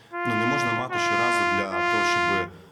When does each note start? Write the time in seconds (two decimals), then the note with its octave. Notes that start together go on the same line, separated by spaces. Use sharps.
0.14 F4
0.92 F4
1.72 F4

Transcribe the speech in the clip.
ну, не можна мати щоразу для того, щоб